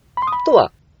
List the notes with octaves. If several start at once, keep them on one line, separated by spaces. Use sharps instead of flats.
B5
C6
D#6
B5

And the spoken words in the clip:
とは